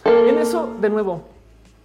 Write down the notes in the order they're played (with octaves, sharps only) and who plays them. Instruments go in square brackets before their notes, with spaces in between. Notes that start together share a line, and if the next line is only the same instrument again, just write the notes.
[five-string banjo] A#3 A4